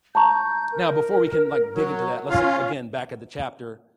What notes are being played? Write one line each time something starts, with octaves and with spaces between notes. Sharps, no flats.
A5 A#5 C#6 G6
A#4
F#3
C#4 F4 F5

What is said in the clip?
Now, before we can like dig into that, let's look again back at the chapter,